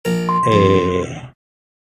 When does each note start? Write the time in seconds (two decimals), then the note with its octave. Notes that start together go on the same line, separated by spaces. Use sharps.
0.05 A#1 A#4
0.29 C6
0.52 F2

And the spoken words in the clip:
eh,